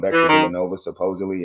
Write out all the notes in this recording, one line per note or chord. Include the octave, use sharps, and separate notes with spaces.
E3
D#3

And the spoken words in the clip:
back to Villanova, supposedly.